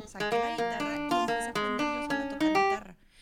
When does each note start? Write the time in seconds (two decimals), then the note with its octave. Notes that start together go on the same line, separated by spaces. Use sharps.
0.20 G#3
0.32 A#3
0.58 A#3
0.80 D4
1.11 F4
1.28 A#3
1.55 G#3
1.79 D4
2.10 C#4
2.40 D#4
2.55 G4